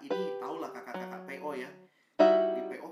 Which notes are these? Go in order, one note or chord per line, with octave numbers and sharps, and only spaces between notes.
G4 B4
F#3
G3 D#4 E4 F#4 E5